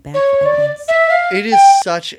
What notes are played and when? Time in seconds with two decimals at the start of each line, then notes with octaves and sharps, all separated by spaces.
0.14 C#5
0.45 D5
0.88 E5
1.09 F5
1.52 G5